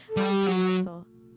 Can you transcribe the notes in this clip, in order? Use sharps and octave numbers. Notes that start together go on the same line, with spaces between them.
A4
G3
G4
F#3
F#4